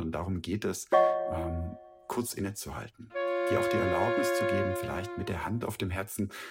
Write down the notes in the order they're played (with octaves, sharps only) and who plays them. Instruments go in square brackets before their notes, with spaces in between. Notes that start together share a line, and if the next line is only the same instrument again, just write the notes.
[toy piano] F4 C#5 D#5 F#5 C#6
[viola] F4 [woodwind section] C#5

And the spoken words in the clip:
Und darum geht es, ähm, kurz innezuhalten, dir auch die Erlaubnis zu geben, vielleicht mit der Hand auf dem Herzen,